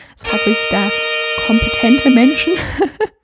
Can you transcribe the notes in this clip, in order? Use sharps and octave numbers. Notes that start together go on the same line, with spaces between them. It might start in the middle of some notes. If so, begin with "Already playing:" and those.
A#4 D#5